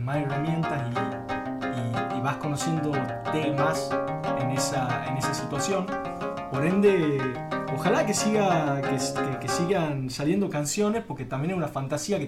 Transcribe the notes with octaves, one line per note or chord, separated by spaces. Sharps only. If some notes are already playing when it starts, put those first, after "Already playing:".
D#3
A#3 F4 G#4
D#3
A#3 F4 G#4
A#2
G3 C4 D#4 G#4
A#2
G3 C4 D#4 G#4
C3
G3 C4 F4 G#4
C3
G3 C4 F4 G#4
G3
C4 G4
G3
C4 G4
A#2
G3 A#3 D#4
A#2
G3 A#3 D#4
C#3
G#3 C#4 G4
C#3
G#3 C#4 G4
D#3
G3 A#3 C#4
D#3
G3 A#3 C#4
D#3
A#3 D#4 G#4
D#3
A#3 D#4 G#4
G#3
C#4 G4
G#3
C#4 G4
F3
G#3 C#4
F3
G#3 C#4
G#3
D#4 G#4
G#3
D#4 G#4
D#3
G3 C4 D#4 G4
D#3
G3 C4 D#4 G4
D#3
A#3 C#4 F4
D#3
A#3 C#4 F4
C#3
G#3 C4 F4 G#4
C#3
G#3 C4 F4 G#4
A#2
G#3 C#4 G4